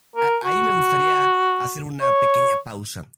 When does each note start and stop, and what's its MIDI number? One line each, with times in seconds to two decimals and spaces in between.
0.16 0.38 70
0.45 1.83 66
2.02 2.57 73